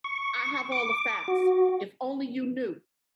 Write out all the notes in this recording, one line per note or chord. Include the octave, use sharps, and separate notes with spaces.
C#6
D6
F#4